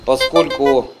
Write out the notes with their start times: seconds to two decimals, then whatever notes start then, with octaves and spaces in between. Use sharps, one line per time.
0.20 C5
0.36 D5
0.50 C5
0.66 B4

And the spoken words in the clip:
поскольку